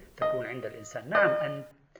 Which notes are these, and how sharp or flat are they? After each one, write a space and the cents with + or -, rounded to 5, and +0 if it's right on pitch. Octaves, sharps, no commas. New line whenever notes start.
D#5 +0
D#5 -45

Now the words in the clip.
تكون عند الإنسان. نعم أن